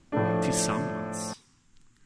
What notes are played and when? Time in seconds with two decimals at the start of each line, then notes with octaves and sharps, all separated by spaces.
0.12 A2 F3 A3 D4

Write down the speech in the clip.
tillsammans.